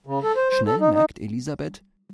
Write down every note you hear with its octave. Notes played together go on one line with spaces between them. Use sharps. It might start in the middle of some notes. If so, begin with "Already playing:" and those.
C#3
A4
C5
C5
A4
D#4
D#4